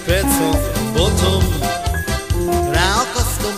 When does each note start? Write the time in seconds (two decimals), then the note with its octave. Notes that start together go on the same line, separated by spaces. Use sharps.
0.23 C#4
0.54 D5
0.79 A3
1.04 F1
1.62 F5
1.94 G#6
2.34 F3
2.48 F4